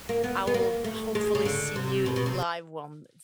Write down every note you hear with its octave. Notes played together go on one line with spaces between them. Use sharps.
A#3
B3
B3
A#3
A3
G#3
C#3
D3
C3
B2
B2
C3